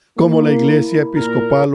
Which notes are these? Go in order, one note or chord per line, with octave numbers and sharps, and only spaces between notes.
A#3 E4
A#2 A#4